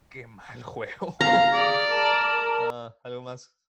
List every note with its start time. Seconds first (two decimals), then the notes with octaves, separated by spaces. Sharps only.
1.21 F5 A#5
1.53 G#4 D5
1.91 A#4 A5